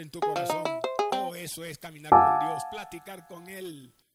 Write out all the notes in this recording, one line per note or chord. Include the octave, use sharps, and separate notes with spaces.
G#4
F3
D#4
E4
C5
G#4
C4
F5 F#5 G#5 A5 D6 E6